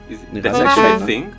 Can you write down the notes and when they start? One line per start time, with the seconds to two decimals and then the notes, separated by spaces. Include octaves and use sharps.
0.53 B3
0.65 C#4
0.76 A3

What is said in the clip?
נראה לי שנה.